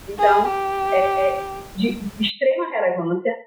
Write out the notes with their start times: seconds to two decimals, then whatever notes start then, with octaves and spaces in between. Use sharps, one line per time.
0.19 G#4
0.48 G4